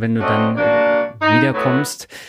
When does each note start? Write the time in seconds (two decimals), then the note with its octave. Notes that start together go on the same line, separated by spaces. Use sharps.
0.20 A3 C4 C#4 F#4 D5 D#5
0.56 A#3 D4 F#4
1.22 D#4
1.53 A2 F#3 B3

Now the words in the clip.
wenn du dann äh, wiederkommst,